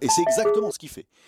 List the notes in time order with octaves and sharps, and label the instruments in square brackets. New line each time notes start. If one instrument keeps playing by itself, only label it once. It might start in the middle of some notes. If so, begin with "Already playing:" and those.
[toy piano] A5
E5
G#4